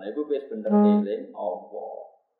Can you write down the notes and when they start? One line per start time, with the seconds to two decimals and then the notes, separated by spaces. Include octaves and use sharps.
0.70 G#3